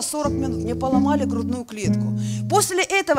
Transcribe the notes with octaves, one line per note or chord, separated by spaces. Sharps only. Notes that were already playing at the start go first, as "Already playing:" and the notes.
E2 A2
F#2 G#3 C#4
A#2 G#3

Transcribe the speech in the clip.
40 минут, мне поломали грудную клетку. После этого